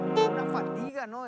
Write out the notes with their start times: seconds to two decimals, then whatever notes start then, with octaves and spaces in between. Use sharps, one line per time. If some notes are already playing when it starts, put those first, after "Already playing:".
Already playing: D#3 F#3 C4
0.17 A4